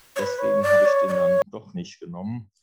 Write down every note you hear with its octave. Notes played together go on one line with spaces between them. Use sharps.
C#5
B4
C#5
D5
C#5
D5
C#5